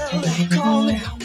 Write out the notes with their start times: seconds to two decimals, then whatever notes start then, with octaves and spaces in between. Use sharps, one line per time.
0.12 F3
0.24 E3
0.37 F3
0.50 F3
0.64 A3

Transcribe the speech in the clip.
LA. Call now,